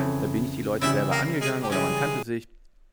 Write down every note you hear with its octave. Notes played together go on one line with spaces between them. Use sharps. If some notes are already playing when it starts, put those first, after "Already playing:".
Already playing: F2 C#3 E3
C#3 E3 G3 C#4 E4 E5
A#3 A#4
G#3 G#4
G4
C#3 E3 G3 G#3 C#4 G#4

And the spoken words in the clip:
da bin ich die Leute selber angegangen oder man kannte sich